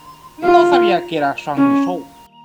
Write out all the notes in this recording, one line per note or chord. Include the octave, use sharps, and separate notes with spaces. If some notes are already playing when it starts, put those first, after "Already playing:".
F4
C#4